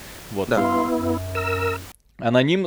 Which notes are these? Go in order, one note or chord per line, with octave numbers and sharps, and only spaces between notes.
B3 E4 F5 C6
F#2
A#4 E6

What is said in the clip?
Вот. Да. Аноним.